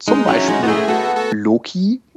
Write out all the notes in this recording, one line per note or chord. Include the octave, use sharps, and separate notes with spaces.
G#3 D#4
F#3 C#4 E4
G#3 D#4 F#4
B3 F#4
A3 E4 G#4
B3 F#4 A4
F#4 A4